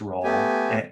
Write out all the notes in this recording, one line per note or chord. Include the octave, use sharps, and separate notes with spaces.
A3 B3 G4 G#5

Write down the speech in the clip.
role, eh,